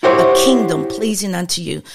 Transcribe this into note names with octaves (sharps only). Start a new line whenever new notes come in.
E4 F#4 G4 C5 C#5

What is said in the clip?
a kingdom pleasing unto you.